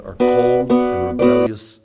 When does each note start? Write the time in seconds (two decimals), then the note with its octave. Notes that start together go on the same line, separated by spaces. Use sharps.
0.20 B3 F#4 B4 D5
0.69 B3 F#4 B4 D5
1.19 B3 F#4 B4 D5